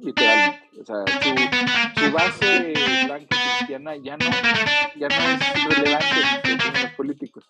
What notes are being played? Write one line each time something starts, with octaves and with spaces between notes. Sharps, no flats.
D4
C#4
D4
C#4
B3
B3
A#3
A3
A#3
B3
B3
C4
B3
B3
B3
A#3
A3
D4
C#4
B3
C4
C#4
D4
C#4
D4
C#4
C4
C#4
C4
A#3
B3